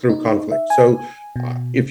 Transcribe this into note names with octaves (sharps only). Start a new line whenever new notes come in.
D#4
E5
G#5
B2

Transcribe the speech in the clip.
through conflict so uh, if